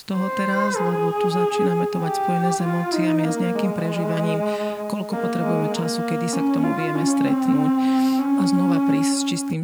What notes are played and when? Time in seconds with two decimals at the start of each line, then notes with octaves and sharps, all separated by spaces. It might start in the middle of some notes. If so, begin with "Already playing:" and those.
0.15 C5
0.77 G#4
2.01 G4
2.62 F4
2.94 D#4
3.25 A#3
3.56 G#3
5.10 A#3
5.41 G#3
5.72 A#3
6.33 C#4
6.64 F4
6.95 C#4
7.26 C4
8.19 C#4